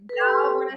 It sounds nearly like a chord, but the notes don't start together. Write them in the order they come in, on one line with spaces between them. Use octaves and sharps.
B4 A4 G5 C6 G4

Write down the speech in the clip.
Ciao, buona